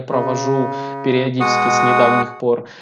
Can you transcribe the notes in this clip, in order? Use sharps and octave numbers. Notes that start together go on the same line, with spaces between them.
C#3
B2 G#3 F#4 F#5 D#6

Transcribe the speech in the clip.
провожу периодически с недавних пор.